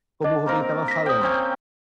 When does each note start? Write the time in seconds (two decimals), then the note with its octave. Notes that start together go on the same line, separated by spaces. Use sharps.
0.24 D4 D#5
0.46 A#3 C4 A#4
0.88 A#6 B6
1.06 C5 G5 D#6
1.21 C4 C#4 G5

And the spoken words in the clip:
como o Rubem estava falando.